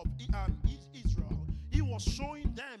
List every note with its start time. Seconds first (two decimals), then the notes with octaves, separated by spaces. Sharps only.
0.05 C3
0.29 A1
0.48 D3
0.64 C#3
1.05 G1
1.18 D1
1.31 D#2
1.48 D2
1.74 G2
2.07 A#3
2.22 D3
2.45 A#3